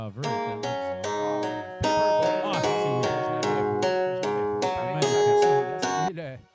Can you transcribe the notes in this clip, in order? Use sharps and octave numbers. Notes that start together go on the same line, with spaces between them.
G#2 A#3
F#3 C#4
G#2 D#4
F#3
G#2 D#4
D#3 F#3
D#4
G#2 F#4
D#3 F#3
G#2
F#3
G#2
F#3
F#2 G#4
F#3
F#2 F#4